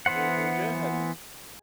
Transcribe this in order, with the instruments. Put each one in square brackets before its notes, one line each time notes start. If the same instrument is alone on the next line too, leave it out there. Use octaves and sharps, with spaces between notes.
[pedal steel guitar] E3 B3 C5 F#5